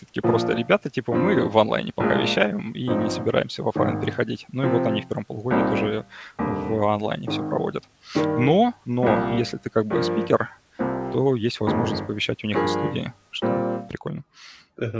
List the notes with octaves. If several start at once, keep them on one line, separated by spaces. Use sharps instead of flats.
A#1 A#2 F3
G2 F3 C4
A#1 A#2 G#3
G1 G2 F3 C4 D#4
G#1 G#2 D#3
C3 F3 C4
C2 A#2 G3 C4 D#4
F1 D#2 D3 G3
G#1 G#2 D#3
G2 D#3 A#3 D4
C2 A#2 G3
G2 F3 A#3
C2 C3 G3 C4 F4
G1 F2 D#3 G#3
G2 F3 A#3 D4 G#4
A#2 G3 C4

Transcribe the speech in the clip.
Такие просто ребята, типа, мы в онлайне пока вещаем и не собираемся в офлайн переходить. Ну и вот они в первом полугодии тоже в онлайне все проводят. Но, но, если ты как бы спикер, то есть возможность повещать у них из студии, что прикольно.